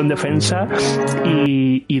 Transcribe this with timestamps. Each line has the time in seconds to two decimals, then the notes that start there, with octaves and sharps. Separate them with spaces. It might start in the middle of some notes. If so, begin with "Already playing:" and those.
Already playing: F#3
0.28 G#2
0.70 C#3 G#3
0.85 A#3
0.99 C#4
1.13 D#4